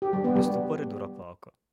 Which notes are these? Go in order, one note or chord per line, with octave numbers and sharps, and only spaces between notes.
G4
G3
B3
G3